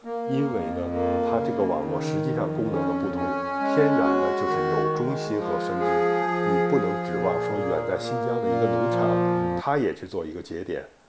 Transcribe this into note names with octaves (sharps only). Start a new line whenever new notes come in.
A#3
F2
A#3
C#3
D#3
F2
C#4
C#4
G#3
F#4
D#3
G#3
F3
G#4
F3
G#4
A#2
A#3
A#3
A#2
F3
F2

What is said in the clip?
因为呢，它这个网络实际上功能的不同，天然的就是有中心和分支，你不能指望说远在新疆的一个农场，它也去做一个节点，